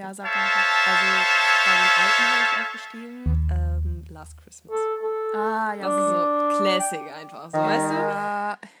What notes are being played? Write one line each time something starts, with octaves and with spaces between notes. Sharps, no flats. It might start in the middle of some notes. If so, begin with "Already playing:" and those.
A4 C5 C#5 E5 F5 A5
D#2
A4
A4
D4
G5
D#3